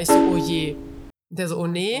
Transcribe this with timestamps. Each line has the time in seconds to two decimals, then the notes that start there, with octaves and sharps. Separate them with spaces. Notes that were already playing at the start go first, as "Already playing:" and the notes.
0.09 C#4 E4 G#4 D5 A5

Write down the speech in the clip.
Ich so, oh je. Der so, oh nee.